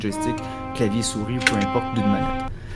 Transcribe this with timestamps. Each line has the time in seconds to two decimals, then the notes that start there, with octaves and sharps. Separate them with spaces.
0.11 D#4
0.42 C4
1.34 C4
1.96 C4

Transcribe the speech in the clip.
joysticks, clavier, souris ou peu importe d'une manette.